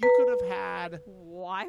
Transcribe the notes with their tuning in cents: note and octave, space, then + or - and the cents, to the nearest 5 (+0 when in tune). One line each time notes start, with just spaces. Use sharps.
B4 +0 A#5 -15